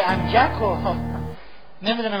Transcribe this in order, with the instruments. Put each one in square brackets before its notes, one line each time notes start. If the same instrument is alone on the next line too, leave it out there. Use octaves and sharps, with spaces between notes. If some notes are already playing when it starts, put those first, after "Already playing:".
[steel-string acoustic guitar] D#2 A#2 A#3 D4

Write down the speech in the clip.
ام جک و نمی‌دونم